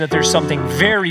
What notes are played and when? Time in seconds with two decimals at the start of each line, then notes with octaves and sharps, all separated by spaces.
0.11 F2 F#4 A4
0.34 D3
0.57 F2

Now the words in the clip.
that there's something very